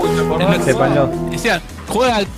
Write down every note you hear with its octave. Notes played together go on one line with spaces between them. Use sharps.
E2 G#4
E2 A4
F#3 F4
E2 E4
E2 F4